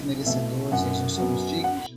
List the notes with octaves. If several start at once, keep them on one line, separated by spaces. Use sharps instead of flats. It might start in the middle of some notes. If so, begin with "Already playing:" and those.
Already playing: B1
B2 A3 E5
F#2 F#5
F#3 B3
F#5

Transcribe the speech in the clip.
merecedores, nós não somos dignos de